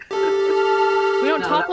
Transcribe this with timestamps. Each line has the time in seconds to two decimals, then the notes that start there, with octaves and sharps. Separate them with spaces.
0.11 G4 A4 A5 F6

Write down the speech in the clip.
we don't no, talk that